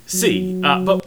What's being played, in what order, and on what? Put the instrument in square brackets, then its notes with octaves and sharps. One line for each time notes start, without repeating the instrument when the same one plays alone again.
[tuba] F#3